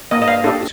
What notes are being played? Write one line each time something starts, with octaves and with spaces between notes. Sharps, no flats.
A#3 D#5
D#5
F5
D4 G4 A4